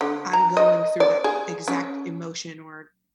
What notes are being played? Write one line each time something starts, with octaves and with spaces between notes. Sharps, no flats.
D3
A#5
D#5
D5
G#4
C#4